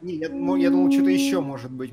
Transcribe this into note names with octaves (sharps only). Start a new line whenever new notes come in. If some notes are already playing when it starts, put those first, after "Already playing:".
C#4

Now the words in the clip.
Не, я, мо- я думал, что-то еще может быть.